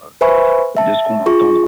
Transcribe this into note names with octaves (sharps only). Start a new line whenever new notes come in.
B4 C5 E5 G#5 B5 C#6
E5 A5
F4 G#4 C#6